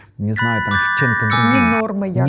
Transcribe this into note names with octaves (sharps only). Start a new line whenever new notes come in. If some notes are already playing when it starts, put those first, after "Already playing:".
B5 F#6 A6 B6
D6 F#6 G6 A6
G6 A6 A#6
G#5 D6 E6 C#7
C#7 D#7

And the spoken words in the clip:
не знаю, там, чем-то другим. Не нормой якобы.